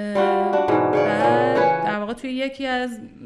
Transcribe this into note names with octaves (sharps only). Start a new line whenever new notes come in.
G3 F4 F#4
D4 F#4
G#2 B2 E3
C#3 C#5 D5
A#2 C#4
E3 C#4 B4 C#5